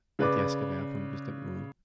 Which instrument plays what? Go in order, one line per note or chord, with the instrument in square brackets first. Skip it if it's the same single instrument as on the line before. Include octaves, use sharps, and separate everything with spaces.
[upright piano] C#3 B4 D5 D6